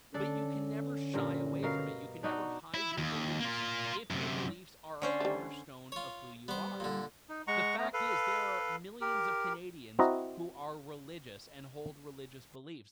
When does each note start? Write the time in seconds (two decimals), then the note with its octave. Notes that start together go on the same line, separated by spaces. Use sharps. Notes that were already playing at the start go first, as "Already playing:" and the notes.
0.14 D3 C#4 D4 A4
1.14 G2 A#2 A#4
1.63 B2 A#4 F5
2.23 D4 D#4 F#4
2.74 E4
2.98 D#2
3.40 A#3 F4
4.11 F#2 C3
5.02 D3 C#4 C5 D5
5.20 G3 A3
5.92 F4 C#5
6.48 G3 B3 C5
6.80 A#2 D3
7.29 D#4
7.47 G#3 F#5 A#5 C#6
7.78 A3 B3 A#5
7.93 A4 B4 F5
9.01 G4 A#4
9.99 C4 E4 F#4 D#5 A#5